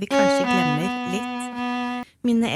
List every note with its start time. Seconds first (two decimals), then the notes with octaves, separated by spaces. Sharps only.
0.11 C#4
0.47 B3
0.83 B3
1.55 B3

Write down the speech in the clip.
vi kanskje glemmer litt mine